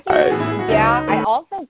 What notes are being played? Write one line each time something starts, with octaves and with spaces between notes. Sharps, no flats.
F#4
A2 E3 B3 G#4
E4
G#4
F#4
C#2 C#3 F#3 C#4 D#4
D#3 A3 C#4 B4